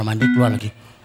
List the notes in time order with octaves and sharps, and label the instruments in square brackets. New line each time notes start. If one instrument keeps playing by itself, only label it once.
[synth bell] B3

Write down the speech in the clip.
mandi keluar lagi.